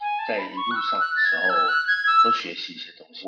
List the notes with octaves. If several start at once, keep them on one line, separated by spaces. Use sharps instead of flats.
G#5
A5
B5
C#6
F#6
E6
F#6
A6
G#6
E6
F#6
G#6
E6